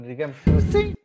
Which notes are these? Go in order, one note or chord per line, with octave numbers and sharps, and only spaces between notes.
E2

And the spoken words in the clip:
digamos que Sim.